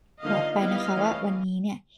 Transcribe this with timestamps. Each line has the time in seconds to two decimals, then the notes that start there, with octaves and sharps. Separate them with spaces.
0.22 D3 F3 A#3 D#4 D#5 F5
0.59 G3 B3 E4 D#5 F5
0.96 E3 A3 C#4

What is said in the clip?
บอกไปนะคะว่าวันนี้เนี่ย